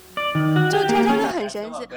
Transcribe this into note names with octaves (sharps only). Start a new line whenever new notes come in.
D5
D#3
F#4
G4
A#3
C#4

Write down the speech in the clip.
就超超就很神奇，